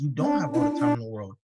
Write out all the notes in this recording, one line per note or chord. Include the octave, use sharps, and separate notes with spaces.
C4
D4
E4
D4
D4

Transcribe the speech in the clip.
You don't have all the time in the world.